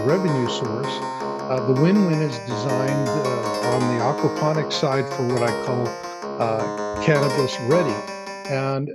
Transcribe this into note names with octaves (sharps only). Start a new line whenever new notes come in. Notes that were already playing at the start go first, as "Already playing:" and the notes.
Already playing: C#2 D#5
D#3
C3
C#2
C#2
C3
C3
C#2
C#2
C#2
D#3
D#3
G3
G3
G#2
G#2 D#5
G#2 D#5
G#2 F5
G3 C#5
G#2 C#5
C5
G#2 A#4
G#4
G#2 G4
G#2
D#3
F3
C#2
F3
C#3
F3
C#3
G#4
C#2 A#4
C#2
F3
F3
C#2
C#3
G#2
G#2
G#2
G#2 C#5
C5
A#4
G3 C5
G3
G#2 C#5
G3
G3
G3
G3